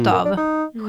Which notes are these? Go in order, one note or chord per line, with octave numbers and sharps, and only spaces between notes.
A#3
D4
D#4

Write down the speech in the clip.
utav mm.